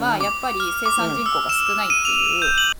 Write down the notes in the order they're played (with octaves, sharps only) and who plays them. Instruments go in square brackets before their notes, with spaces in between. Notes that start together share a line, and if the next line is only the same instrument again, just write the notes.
[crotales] D6
F6
D6
E6
E7
D#7
F7
G6
F#7